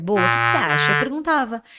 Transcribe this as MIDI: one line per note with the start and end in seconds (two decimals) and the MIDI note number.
0.15 0.59 46
0.68 1.01 50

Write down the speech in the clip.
é boa? O que, que você acha? Eu perguntava.